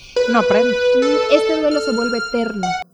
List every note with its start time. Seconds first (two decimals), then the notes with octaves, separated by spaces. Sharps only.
0.16 B4
1.02 A4
1.71 F6
2.63 F#5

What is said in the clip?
No aprendes. mm, este duelo se vuelve eterno.